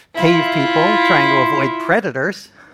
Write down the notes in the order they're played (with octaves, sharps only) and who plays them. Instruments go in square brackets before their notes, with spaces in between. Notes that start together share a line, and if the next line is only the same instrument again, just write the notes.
[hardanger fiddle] E4 F4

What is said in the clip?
cave people trying to avoid predators,